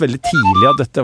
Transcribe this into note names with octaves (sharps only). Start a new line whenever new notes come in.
F5
F6
A5
D6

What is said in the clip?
veldig tidlig at dette